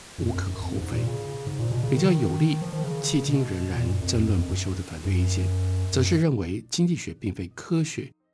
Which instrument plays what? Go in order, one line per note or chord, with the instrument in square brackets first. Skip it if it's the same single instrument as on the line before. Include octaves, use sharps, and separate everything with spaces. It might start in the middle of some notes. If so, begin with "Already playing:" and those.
[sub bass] F#2
F2
F#2
F#2
F2
G#2
A#2
C#3
G#2
A#2
B2
C#3
D#3
F3
D#3
C#3
B2
A#2
F#2
F2
F2
F#2
F2
F#2
F#2
F#2